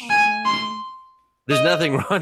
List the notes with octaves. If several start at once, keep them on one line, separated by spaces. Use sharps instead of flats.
G#5
C6
D#5